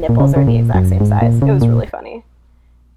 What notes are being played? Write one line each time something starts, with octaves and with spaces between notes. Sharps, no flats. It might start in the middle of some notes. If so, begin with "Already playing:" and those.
A#2
C#3
C#3
A#2
F#2
G#2
A#2
C#3
A#2